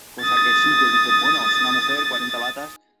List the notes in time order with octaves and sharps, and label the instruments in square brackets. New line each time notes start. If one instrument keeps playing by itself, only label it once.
[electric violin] D#6 A6